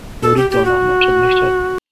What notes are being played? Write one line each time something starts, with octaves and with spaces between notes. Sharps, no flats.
A4
G4
G4
F#4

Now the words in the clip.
Florito na, na, przedmieściach,